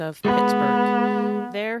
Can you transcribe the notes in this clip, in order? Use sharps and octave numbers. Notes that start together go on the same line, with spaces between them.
G#3 B3 B4